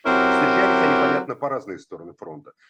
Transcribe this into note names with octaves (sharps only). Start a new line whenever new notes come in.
F#3 C4 C#4 E4 G4 A#4